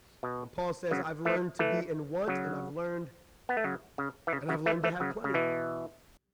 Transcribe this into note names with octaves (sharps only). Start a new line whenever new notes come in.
B2
C#3 F#3
E3 A3
E3 A3
C#3 F#3
B3
A3
C#3 F#3
C#3
E3
C#3
C#3 F#3
E3 A3
E3 A3
C#3 F#3
C#3
B2 E3